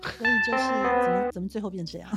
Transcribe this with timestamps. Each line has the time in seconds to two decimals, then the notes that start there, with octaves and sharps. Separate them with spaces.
0.25 A5
0.52 C4
0.84 B3